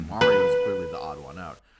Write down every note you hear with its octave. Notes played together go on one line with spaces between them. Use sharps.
B4